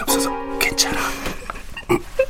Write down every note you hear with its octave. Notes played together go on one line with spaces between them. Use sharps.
C#4 G4 A#4 C5 G#5 B5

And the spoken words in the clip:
없어서 괜찮아.